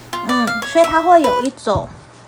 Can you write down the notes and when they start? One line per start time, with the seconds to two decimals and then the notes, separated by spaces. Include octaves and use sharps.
0.13 F4
0.29 D5
0.47 F5
0.62 C#5
0.84 E5
1.24 B4